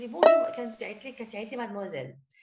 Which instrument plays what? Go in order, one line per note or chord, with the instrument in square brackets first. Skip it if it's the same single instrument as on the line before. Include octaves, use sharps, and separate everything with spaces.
[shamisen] D#5 E5